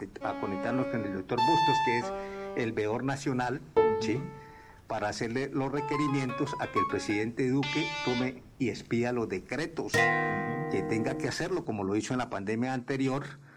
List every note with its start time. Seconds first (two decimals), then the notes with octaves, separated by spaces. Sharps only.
0.22 C#4
1.38 A5
2.01 G3
3.77 A4
5.77 A4
5.93 C6
6.08 G#4
6.29 C#4
6.47 B5
6.62 C4
6.76 C#6
6.89 C#4
7.10 G#5
7.63 D4
9.94 D#3 B3 D#4 F4 A#6 B6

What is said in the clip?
a, conectarnos con el doctor Bustos, que es el veedor nacional, ¿sí? Para hacerle los requerimientos a que el presidente Duque tome y expida los decretos, que tenga que hacerlo como lo hizo en la pandemia anterior